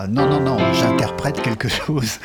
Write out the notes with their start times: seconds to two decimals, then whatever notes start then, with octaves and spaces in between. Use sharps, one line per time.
0.18 F2 G4
0.58 C3 F3 C4 E4
0.98 F2
1.37 C3 F3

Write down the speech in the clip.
Non, non, non, j'interprète quelque chose.